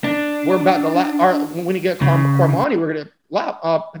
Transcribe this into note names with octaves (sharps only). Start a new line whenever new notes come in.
D4
C#3